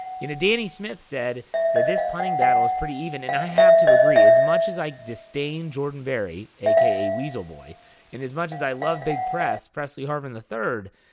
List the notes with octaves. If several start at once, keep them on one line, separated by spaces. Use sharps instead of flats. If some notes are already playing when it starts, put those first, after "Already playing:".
Already playing: F#5
E5
D#5
F5
F#5
F#5
F5
E5
D#5
E5
E5
F5
F5
F5
F5
F#5
F5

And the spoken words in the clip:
You know, Danny Smith said that this punting battle is pretty even, and I have to agree. As much as I disdain Jordan Berry, aka Weasel Boy, and as much as I love Big Press, Pressley Harvin III,